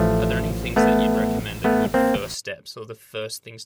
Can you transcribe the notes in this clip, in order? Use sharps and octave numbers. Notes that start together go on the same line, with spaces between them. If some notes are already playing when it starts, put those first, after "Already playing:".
Already playing: A1 A2 F3 A3
A3 B3
A3 B3
A#3 C4